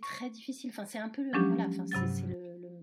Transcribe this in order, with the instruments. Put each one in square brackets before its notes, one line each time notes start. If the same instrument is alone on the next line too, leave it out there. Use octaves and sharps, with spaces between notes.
[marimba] C#6
F3 F#3 G#3 C#4 D4 G4
G2 C3 F#3 A6